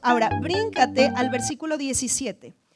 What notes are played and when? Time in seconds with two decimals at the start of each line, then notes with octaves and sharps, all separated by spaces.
0.09 E3 A5
0.31 G2 G#5
0.54 G2 A5
0.76 G2 G#5
0.98 A#3 G5
1.21 A2